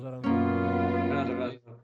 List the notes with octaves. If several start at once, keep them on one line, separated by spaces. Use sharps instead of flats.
F#2 A#3 B3 C#4 F4